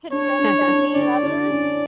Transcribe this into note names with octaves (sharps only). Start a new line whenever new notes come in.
D4 C#5
D4
D4
D3 D5
D3
C#4